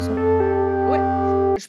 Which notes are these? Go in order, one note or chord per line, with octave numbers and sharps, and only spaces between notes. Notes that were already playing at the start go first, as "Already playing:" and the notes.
Already playing: F2
A4
G4